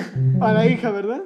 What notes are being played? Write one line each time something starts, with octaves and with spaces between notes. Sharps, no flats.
C3
F#3
E3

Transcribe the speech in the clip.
a la hija, ¿verdad?